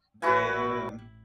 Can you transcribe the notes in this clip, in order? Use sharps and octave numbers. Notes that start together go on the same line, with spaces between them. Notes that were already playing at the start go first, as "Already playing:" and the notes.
E4 F#4 B4 G#5